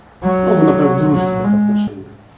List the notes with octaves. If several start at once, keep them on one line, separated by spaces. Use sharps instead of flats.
F#3
F#3
G#3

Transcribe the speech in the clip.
ну, вы, например, в дружеских отношениях,